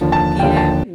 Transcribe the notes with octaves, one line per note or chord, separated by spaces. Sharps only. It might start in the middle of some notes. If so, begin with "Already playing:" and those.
Already playing: D#2 D3 F3 A5
A5
D#2 D3 F3 G5
A5